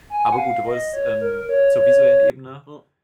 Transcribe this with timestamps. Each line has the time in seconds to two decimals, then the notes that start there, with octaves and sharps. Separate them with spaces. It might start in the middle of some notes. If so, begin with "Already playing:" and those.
0.10 G#5
0.32 F#5
0.38 F5
0.66 D#5
0.93 C#5
1.21 A#4
1.49 C#5
1.78 C#5